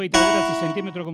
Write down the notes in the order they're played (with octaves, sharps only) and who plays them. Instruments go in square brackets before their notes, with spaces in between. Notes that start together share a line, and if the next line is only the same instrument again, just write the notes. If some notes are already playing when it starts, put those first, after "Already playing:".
[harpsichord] E4 F#5 A#5 C#6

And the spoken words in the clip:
gehieta bederatzi sentimetroko